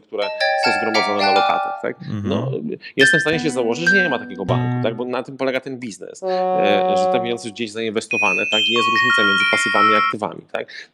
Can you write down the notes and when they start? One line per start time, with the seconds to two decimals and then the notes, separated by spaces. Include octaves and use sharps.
0.22 D#5 A5
0.40 C#5 D#5 G5 G#6 A6
0.63 F#5 A5 F6 G#6 A6 D7
0.94 E5 F#5 A#5 D6 B6 D7
1.19 D5 F5 G5 A5 F#6
1.36 G#5 D6 F6
3.00 G6 A6 G7
3.33 B3
3.87 G6
4.49 B2
6.24 F#3
8.11 D#7
8.26 E7
8.52 G7
8.76 C#6
8.96 A#6
9.10 F6
9.24 F6
9.40 D7
9.53 C7
9.75 E6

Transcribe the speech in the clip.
które są zgromadzone na lokatach, tak? Mhm. No, jestem w stanie się założyć, że nie ma takiego banku, tak? Bo na tym polega ten biznes, że te pieniądze gdzieś zainwestowane, tak? I jest różnica między pasywami a aktywami, tak?